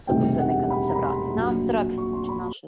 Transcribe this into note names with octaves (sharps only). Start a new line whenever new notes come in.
E1 D2 C3 D#3 G3 G5
F#5
B5
A#5
B5
C6
A#1 A#2 F#3
C#6
C6
C6
B5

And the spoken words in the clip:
sad to sve, neka nam se vrati natrag, znači naša